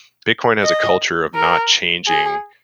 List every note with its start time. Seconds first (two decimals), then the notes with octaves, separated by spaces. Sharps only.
0.64 D#5
1.35 A#4
2.07 G#4